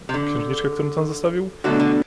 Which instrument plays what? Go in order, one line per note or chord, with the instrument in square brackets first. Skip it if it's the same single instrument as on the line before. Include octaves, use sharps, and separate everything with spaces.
[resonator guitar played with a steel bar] C3
D3
[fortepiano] B2 A3 D4 F#4 [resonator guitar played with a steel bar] D3 F#3
[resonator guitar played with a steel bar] D3